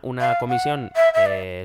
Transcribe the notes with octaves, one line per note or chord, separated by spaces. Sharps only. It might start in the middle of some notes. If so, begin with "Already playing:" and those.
F5
F#5
E5
E5
D5